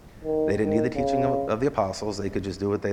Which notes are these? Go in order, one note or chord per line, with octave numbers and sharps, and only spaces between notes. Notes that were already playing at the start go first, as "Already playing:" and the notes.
D#3
D#3
C#3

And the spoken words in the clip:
They didn't need the teaching of, of the apostles, they could just do what they